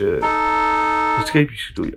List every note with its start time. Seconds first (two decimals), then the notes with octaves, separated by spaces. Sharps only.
0.22 D#4 A4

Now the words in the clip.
eh dat streepjes gedoe.